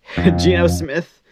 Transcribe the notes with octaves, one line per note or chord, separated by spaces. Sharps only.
F2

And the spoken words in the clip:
Geno Smith,